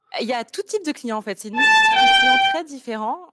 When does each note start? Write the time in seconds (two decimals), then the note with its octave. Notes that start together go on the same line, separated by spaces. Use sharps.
1.57 A5
1.95 G5